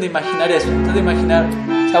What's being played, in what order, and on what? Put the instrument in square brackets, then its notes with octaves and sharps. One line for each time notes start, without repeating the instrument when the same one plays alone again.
[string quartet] F#4 G5
[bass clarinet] D2 [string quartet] C#3 F3 C#4
[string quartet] C#3 A3
[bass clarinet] E4 [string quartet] G5 A5